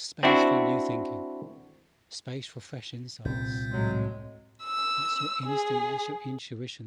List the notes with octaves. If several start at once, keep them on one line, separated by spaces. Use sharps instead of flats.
C4 D4 E4 F#4
C2 A#2 C4 G6
A2 F#3 G#3
E6
G#4